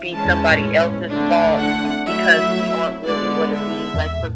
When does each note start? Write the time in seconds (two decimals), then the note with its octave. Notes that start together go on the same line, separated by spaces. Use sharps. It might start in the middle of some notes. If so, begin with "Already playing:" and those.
0.12 E3 G#3 C#4 A5
1.09 D3 A3 D4
1.58 F#5
2.06 F#3 A3 E4 E5
3.04 D3 G#3 B3 D5
3.53 E5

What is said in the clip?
be somebody else's fault because we aren't where we want to be. Like for